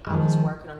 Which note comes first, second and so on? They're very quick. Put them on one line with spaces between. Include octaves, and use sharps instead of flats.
G#3 D#3 F3